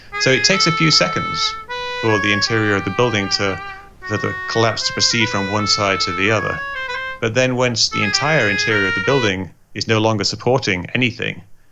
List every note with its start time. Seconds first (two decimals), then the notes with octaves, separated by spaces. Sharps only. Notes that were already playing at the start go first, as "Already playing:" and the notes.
0.13 G#4
0.52 A4
0.91 A4
1.69 B4
2.08 C#5
2.47 G4
4.03 F#4
4.81 C5
5.11 A#4
5.20 B4
5.58 A4
6.26 D5
6.37 C#5
6.56 C#5
6.75 C5
6.88 B4
6.95 C5
7.92 A4
8.02 G#4
8.13 G4
8.23 G#4
8.70 A#4
9.03 A#4
9.09 B4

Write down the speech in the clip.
So it takes a few seconds for the interior of the building to for the collapse to proceed from one side to the other. But then once the entire interior of the building is no longer supporting anything,